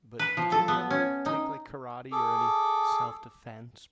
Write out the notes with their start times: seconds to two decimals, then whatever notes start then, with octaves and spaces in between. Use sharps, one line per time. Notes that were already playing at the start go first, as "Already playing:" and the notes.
0.19 B4
0.37 F3
0.52 A4
0.68 B3
0.90 C#4
1.26 D#4
2.12 G#4 A4 D6